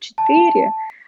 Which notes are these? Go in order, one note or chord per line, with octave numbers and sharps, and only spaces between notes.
A5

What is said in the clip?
4,